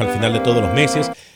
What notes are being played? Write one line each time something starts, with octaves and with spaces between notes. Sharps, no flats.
G2 B3
G2
G2 A#3 C4
E3
G2
G2
E3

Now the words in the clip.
al final de todos los meses.